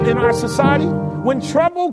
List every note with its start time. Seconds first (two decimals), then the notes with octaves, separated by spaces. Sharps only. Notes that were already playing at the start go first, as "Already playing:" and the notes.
Already playing: F1 D#2 D#3 G3 G4 A#4
0.22 G4 A#4
0.62 G1 G2 D#3 G3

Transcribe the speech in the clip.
in our society, when trouble